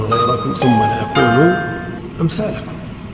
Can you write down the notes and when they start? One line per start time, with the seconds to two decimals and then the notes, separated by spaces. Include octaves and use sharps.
0.12 D#6
0.62 G#5
1.15 F4 D#6 G6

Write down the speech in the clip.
غيركم ثم لا يكونوا أمثالكم.